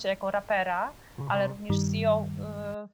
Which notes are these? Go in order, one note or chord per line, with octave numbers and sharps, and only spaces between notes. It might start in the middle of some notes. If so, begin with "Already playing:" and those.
G2 D#3 G3